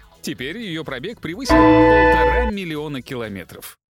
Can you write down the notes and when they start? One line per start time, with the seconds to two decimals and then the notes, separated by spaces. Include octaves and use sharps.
1.50 A#1 D#4 B4 E5 A5